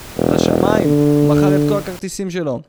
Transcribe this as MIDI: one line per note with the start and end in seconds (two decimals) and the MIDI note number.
0.17 0.82 28
0.85 1.77 50